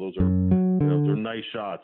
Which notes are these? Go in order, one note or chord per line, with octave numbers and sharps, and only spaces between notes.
F#2
F#3
D3